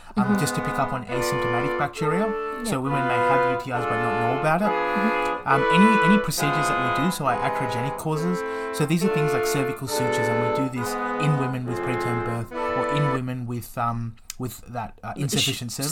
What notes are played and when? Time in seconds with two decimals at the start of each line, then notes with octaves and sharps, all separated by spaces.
0.21 G#2 G#3 B3
1.09 B3 F4 A4 D5
1.97 A3 D4 A4
2.85 B2 B3 F4 B4
3.73 G#3 D4 F4 A4
4.61 F3 B3 D4 G#4
5.49 A3 E4 B4 D5
6.37 F3 G#3 B3 E4 G#4
7.25 C3 E3 G#3
8.12 A3 C4 E4
9.00 A3 D4 F4
9.89 B2 G#3 D4 A4
10.76 G#2 G#3 B3
11.63 A2 F3 G#3 C4
12.52 B3 E4 A4 D5